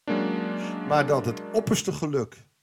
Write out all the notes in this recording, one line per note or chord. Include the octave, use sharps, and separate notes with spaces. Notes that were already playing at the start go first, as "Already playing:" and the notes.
F#3 G#3 A#3 C#4 D4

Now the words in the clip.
Maar dat het opperste geluk